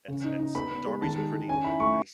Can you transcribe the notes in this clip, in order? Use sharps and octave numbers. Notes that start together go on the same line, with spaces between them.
C#3
D#4
D#4
B3 B5
B3
G#3
D#3 A5
G#3
D#3
C#4 G#5
E4 B5
A3 C#6